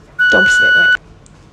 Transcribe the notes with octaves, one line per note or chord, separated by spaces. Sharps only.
F#6